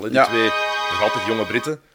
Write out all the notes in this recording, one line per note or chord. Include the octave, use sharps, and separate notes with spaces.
G#4 D#5 B5 C#6 D#6 G6